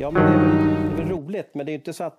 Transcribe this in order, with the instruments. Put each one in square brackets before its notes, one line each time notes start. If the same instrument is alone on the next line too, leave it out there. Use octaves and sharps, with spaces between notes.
[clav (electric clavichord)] G2 D#3 F#3 [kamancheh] D#4